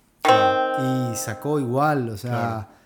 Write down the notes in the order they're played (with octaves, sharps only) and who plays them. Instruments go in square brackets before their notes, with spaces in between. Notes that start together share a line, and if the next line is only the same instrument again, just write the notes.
[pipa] D#3 C4